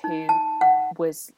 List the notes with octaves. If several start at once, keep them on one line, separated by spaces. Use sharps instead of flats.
D#4
A5
F#5